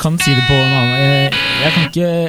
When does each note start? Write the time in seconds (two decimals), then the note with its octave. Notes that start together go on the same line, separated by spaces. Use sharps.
0.21 F#4
1.33 C#4 B4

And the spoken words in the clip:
kan si det på en annen Jeg, jeg kan ikke